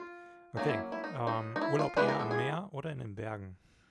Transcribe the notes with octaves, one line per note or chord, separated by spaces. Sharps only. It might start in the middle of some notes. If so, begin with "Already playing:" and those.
Already playing: F4
F#3 A#3 C#4 D#4
E4
E4
D#4
D#4
D#4
E4
F4
E3 G#3 B3 D4 B4
A#4
A4
G#4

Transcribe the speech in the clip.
Okay, ähm, Urlaub eher am Meer oder in den Bergen?